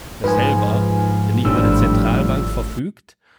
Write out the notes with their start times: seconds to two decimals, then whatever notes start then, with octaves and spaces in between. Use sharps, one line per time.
0.24 G#2 F3 B4 G#5
1.45 G#1 A2 F3 G3 D4 E6